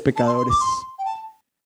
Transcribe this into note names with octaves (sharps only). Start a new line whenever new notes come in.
A5
C6
C6
D6
C6
G5
A5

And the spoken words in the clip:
pecadores,